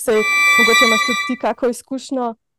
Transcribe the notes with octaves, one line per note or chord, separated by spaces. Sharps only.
D6 B6